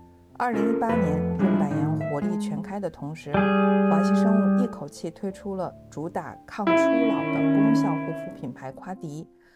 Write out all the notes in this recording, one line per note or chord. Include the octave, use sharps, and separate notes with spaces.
C#4 F4 A4 A#4
F2 A3 B3 B4 B5
G3 G#3 D4 E4 F4
A2 D#3 D#4
E5
G#3
G3 G#4
D#3 C#4 E4